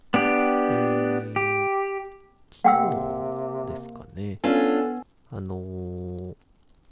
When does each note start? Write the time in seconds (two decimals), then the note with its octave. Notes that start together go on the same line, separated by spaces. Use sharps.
0.14 B3 D4 G4
1.36 G4
2.64 C3 A#3 F#5 G5 E6
4.44 B3 C#4 D4 F4 A4 G#5